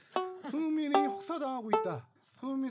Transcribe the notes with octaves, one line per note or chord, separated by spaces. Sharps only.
F#4
G4
A4